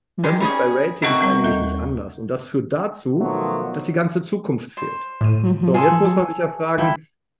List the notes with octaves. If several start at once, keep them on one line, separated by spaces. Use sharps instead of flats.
D#3 G#3 G4
G3 C#4 G#4
D#3 A3 C4 D#4 F#4 A#4
G3 C4 A#5
D#2 A4 D#5
B2 D#3 F3 F#3 A3
C5
A2 D#7
F4 G#4 A4 C6
D#3 E4 F4 A4 G5